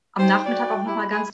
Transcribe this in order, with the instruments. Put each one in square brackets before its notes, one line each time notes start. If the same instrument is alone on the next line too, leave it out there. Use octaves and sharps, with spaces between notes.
[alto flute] D#4 [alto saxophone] C5 [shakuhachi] G5
[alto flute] F#4 [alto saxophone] D5
[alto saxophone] E4 [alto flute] G4 [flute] B5
[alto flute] G#3 [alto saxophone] G#4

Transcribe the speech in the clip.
am Nachmittag auch nochmal ganz